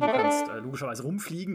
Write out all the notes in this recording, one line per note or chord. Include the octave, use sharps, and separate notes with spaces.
D4
A3
C4
A4
D4